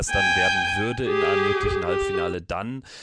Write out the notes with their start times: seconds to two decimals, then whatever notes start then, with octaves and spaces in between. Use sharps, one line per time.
0.10 G5 G#5
1.08 G4 G#4
1.87 G4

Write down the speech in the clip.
es dann werden würde in einem möglichen Halbfinale, dann